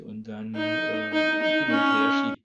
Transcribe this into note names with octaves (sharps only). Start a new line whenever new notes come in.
D#4
D#4
D#4
C#4